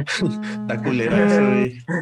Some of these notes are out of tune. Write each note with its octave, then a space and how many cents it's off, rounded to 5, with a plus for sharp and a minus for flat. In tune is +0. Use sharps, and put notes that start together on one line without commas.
G#3 +35
G#3 -25